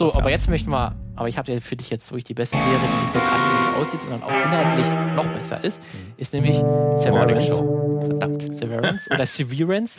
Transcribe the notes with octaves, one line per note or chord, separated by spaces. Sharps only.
G1
A2
F#3
A1 E2 C#3 C#6
E2 C3 F4 F#4 A#4 F5
C3 G3
D#2 E3
B2 D3 G3